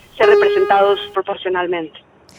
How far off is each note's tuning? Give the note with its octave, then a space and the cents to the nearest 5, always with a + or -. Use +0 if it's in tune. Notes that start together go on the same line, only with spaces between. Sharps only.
G#4 -25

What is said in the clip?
ser representados proporcionalmente.